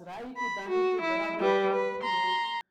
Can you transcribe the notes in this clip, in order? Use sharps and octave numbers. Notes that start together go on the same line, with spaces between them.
B5
F#4
E4
G3 B4
B4
A#5 C6